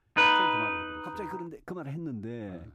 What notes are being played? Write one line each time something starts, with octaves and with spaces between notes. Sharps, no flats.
D#4 B4